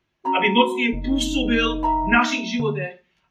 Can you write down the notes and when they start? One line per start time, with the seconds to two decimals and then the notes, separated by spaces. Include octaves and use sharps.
0.25 C#4 F#4 A#5 B5
0.93 F#1 D#4
1.83 E5 A#5 B5
2.59 D3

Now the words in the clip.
aby mocně působil v našich životech,